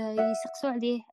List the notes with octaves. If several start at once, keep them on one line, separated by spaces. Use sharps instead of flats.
E5 F#5